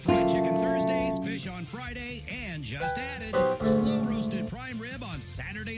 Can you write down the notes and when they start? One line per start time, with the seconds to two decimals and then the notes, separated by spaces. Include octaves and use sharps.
0.08 F#2 A3 A#3 F4
2.80 B4 G5 G#5
3.33 F#3 B3 D#4 G4 B4 C5
3.60 D2 G#2 A3